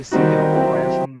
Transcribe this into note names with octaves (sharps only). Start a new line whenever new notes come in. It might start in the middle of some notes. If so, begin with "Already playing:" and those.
D#3 G3 C4 D#4 F#4
F#3 C4 E4 G4